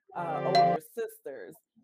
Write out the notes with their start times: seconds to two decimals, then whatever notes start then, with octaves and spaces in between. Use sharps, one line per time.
0.18 D3 F3 C4 G4 D5
0.55 F5